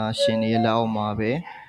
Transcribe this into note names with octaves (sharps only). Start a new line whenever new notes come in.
C#5
F5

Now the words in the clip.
ရှင်တွေရဲ့လက်အောက်မှာပဲ